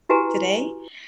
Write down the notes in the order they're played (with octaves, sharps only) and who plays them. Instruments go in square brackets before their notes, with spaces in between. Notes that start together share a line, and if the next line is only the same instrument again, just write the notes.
[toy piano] E4 F#4 G4 B4 G#5 A#5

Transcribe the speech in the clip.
today.